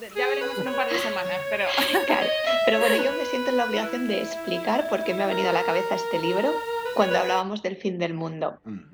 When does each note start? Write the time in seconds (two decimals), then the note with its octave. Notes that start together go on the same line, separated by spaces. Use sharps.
0.16 G#4
0.41 B4
0.66 C#5
2.21 D#5
2.46 E5
2.73 C#5
2.99 B4
3.76 E4
5.31 A#4
6.85 B4
7.01 C#5
7.10 B4